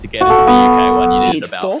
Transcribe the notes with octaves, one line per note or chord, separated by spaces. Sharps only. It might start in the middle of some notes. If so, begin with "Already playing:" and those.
F#4
A4
F#4
B3